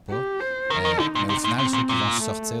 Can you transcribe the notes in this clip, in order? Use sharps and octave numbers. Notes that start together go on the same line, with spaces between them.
G4
C5
D#3 A#4
D#3
D3 D#4
A#2
C3
A#2
C3 C4
A#2
A#2
A3